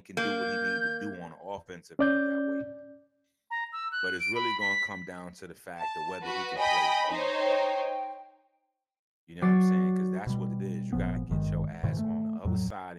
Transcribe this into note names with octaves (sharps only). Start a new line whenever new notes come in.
A#3 G6
C#4 D5 G6
A#5
E6
F#6
D7
B5
B6
A5
F#4 B4
D#5 G5 G#5 B5
D#4 C5 C#5
G5
F#3 F#4 D5 D6 A6 C7
B2 G3
G#1 A#2 F3 B3
G#1 G2 D#3 G#3
G#2 B2 D#3 E3
A3
F2 A2 F#3